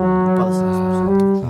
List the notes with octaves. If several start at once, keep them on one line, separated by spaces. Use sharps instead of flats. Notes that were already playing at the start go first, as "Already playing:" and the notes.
Already playing: F#3
F#3
G3